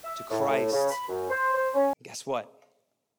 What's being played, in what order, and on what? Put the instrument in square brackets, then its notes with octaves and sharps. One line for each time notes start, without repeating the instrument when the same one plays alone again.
[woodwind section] E5
A2
A2
C#3
B5
F#2
C5
C5
C#4